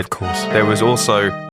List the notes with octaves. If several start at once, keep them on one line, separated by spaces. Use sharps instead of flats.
C3 G3 A3 D#5 F#5 A#5
D#3 D#5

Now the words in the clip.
of course. There was also